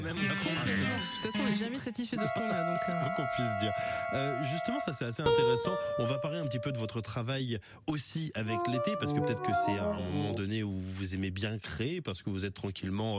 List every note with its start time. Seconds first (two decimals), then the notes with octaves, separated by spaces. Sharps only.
0.17 G3
0.42 E3
0.66 G2
0.82 C4
0.98 B5
1.35 G#3
2.17 E5 F5 C#6
5.26 A#4
5.65 D5
8.46 F4
8.74 D5
8.97 D3
9.21 B4
9.38 F#4
9.51 F5
9.62 D#4
9.77 G#3
9.92 C3
10.06 D3
10.23 A#2